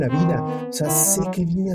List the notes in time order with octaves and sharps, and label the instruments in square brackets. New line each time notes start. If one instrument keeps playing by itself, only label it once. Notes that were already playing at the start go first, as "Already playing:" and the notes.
[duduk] D#3 [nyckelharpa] C4
[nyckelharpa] B3
[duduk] D#3 [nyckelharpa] E4
[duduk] G3
E3
F#3